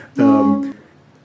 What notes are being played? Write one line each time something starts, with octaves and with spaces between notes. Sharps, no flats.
C#4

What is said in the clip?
ähm,